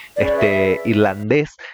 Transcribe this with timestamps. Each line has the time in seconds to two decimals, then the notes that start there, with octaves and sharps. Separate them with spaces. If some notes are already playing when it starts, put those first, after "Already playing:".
0.17 C#4 G#4 B4 D5
0.39 E5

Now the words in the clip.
este irlandés